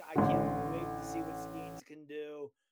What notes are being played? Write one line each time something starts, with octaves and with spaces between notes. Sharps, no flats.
A1 D3